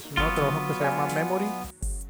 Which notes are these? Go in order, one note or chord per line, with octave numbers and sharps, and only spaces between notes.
F#3 B3 F4
D3
D5 F5 G#5